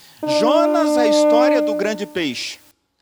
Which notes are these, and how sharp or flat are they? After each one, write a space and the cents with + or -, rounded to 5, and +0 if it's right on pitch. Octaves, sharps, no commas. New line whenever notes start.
D4 +35